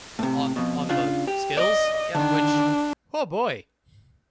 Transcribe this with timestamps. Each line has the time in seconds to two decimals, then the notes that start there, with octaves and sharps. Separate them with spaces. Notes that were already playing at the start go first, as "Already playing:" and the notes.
0.19 A2 C3
0.56 F2 B2
0.89 C#3 D4 F4
1.27 G4
1.57 D5 D#5
2.15 D3 D#3 D4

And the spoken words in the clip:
on on the skills, Yep. which oh boy.